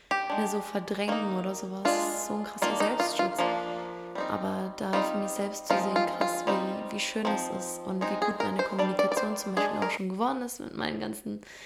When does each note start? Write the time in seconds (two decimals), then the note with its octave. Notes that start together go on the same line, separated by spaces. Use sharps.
0.11 G4
0.30 G#3 D4
1.08 D#3 A#3 D#4
1.85 G#3 D4 F4
2.62 D#3 A#3 D4 F4
2.80 D#4
3.00 F4
3.19 F4
3.38 F3 A#3 D4
4.15 G3 C4 D#4
4.93 G3 C4 D#4 F4
5.70 F3 G#3 C4 D#4 F4
5.96 F4
6.21 F4
6.47 G3 C4 D#4
7.25 F3 C4 D#4
8.01 G#3 C4 D#4
8.22 G#4
8.40 A#4
8.59 C5
8.79 G3 D4 D5
8.99 D5
9.12 D5
9.17 C5
9.57 G#3 D4 G#4
9.82 A#4